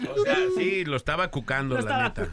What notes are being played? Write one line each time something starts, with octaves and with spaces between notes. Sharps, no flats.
G#4
C#5
F#4